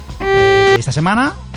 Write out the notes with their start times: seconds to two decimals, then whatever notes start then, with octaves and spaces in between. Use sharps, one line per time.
0.24 G4